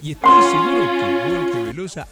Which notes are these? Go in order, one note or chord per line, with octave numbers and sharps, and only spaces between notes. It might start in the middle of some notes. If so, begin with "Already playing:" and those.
C#4 F4 F#5 C6